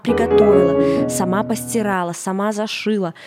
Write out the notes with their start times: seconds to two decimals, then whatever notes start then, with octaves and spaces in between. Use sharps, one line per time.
0.08 E2 B4
0.19 F#4
0.31 C#3 G#3 G#4
0.42 E5
0.52 C#3 C#5
0.75 E3 C#4
0.96 B2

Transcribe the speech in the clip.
приготовила, сама постирала, сама зашила.